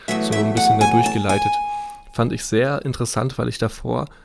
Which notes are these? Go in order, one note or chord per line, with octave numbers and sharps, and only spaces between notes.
E2 C#3 F#3 A3 E5
E5
F#5
G#5
A5
G#5